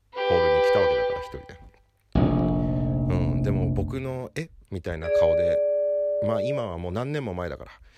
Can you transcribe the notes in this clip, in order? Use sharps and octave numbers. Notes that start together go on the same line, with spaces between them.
G4 B4
F1 A#1
G#4 D5